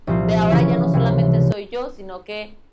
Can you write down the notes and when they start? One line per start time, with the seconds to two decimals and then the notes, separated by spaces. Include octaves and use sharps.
0.07 C2 A#2 F3 C4 F4
0.50 C#3 E3 A#3 C#4 E4
0.94 C#2 C3 E3